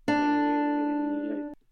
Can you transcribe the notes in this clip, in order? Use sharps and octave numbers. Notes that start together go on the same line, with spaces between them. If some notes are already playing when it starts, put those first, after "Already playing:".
D4